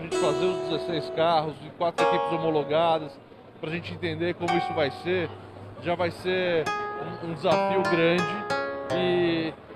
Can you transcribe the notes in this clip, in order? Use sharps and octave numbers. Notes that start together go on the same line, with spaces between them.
E4 F#4
A#3 C#4
F#4 G5 D6
G#4
G3
F4
G#4
C#4
C3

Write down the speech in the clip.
gente fazer os 16 carros e quatro equipes homologadas, para a gente entender como isso vai ser, já vai ser um, um desafio grande e,